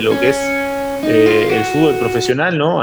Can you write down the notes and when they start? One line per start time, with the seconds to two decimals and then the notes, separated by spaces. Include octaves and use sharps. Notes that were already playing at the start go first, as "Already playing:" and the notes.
0.11 C#4
1.03 D#4
1.26 F4
1.50 F#4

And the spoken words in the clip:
lo que es eh, el fútbol profesional, ¿no?